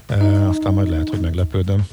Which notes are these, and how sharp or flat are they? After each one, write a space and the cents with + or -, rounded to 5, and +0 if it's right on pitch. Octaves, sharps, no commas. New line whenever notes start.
D#4 +0 D#5 +35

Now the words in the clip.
aztán majd lehet, hogy meglepődöm.